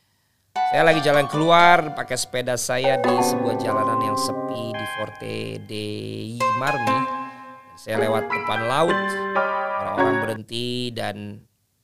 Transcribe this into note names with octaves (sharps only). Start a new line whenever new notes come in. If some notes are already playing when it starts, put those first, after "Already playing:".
F#5 A5 B5
D5 F5 G5
C#6
B4 D5
F5 F#5
B4 C#5 G5
B3 F#4 C#5 G5
C#3 C4 G4 D#5 F#5 A5
C5 C6
D#5
G5 G#5 C6
C5
G#5
C4
A#3 G#4
B5 E6 B6 D7
G5 G6
G3 C6 A6 F#7
C#5 D#5 G5 B5 D6 F6
C#3 F#4 C#5 A#5 C#6 G#6